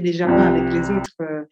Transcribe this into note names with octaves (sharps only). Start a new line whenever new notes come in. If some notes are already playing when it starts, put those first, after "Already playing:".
C2 C3 F3